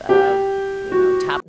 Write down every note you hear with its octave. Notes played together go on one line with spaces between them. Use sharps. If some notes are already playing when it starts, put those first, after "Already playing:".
G4
F#4